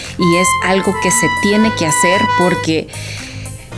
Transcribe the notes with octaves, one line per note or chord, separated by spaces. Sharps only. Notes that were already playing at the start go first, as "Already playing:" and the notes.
C6
A4
B5
B4
B5
B4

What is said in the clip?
y es algo que se tiene que hacer porque...